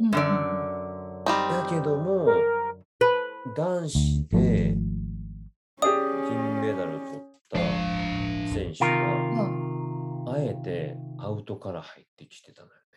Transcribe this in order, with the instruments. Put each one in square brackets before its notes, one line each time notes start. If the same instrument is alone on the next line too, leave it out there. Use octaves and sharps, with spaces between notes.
[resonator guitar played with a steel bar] F#2 D3 D5
[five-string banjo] G3 C4 D#4
[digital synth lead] A#4
[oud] B4
[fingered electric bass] D2
G#1 F3 A3
[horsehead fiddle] C#4 [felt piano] G4 G#4 D5 [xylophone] D#6
[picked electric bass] D1 G1 G#3 [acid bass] F3 [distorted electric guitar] D4 F5
[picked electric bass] A#1 F2 G#2
[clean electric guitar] C3 D#3 F4 A#4